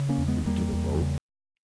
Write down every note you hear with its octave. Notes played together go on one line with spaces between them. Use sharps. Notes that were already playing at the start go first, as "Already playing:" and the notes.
Already playing: C#3
A#3 C#4
E2
G#3 B3
E2 G3 A#3
E2
C#3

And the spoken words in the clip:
if you took a vote.